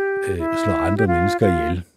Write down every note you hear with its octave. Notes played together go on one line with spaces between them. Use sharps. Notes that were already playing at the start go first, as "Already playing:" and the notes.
Already playing: G4
E4
G4
F4
F4